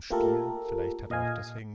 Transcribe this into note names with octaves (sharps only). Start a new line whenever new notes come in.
A3 A#3 F4 G4 A4 A#4
A#2 D#5 F5 G#5